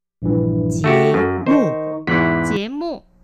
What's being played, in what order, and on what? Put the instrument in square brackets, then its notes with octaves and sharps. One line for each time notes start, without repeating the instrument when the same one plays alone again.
[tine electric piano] A#1 G2 E3
[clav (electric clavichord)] A3 F#4 G4 [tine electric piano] A4
[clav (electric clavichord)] F#2
[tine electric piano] D#3 D#4 C#6 [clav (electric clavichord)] C5
[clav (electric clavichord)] E2 G#2 E3 [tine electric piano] B5 F#6 B6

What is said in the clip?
节目？Chế mụ.